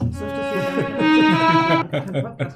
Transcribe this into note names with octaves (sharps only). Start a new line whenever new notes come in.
C#4
D#4
E4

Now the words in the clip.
Dürftest du sitzen.